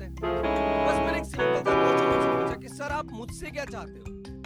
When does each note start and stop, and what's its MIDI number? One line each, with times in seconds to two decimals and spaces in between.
0.22 0.41 53
0.22 0.41 57
0.22 0.41 68
0.42 1.19 52
0.42 1.19 56
0.42 1.19 57
0.42 1.19 61
0.42 1.19 63
0.42 1.19 64
1.38 1.56 45
1.38 1.56 54
1.38 1.56 57
1.38 1.56 59
1.65 2.50 47
1.65 2.50 52
1.65 2.50 56
1.65 2.50 59
1.65 2.50 61
1.65 2.50 67